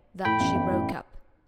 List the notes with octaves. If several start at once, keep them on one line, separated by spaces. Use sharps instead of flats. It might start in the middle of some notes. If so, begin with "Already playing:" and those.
A2 G5 B5
A1
A1
A2